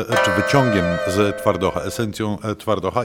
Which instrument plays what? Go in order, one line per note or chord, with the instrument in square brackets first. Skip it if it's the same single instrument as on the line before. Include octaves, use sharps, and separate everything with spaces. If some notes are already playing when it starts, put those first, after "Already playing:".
[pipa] G3 A3 [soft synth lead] C5 [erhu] D#5